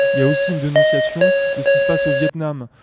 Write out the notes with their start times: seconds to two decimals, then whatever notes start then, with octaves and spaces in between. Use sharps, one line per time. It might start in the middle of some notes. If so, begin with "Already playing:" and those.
Already playing: C#5
0.76 D#5
1.21 C#5
1.66 C#5